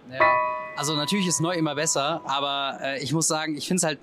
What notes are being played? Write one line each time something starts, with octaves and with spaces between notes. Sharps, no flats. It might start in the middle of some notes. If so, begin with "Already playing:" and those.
D#5 B5 C#6 A6 B6 D#7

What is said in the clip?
Ja, also natürlich ist neu immer besser, aber äh, ich muss sagen, ich finde es halt,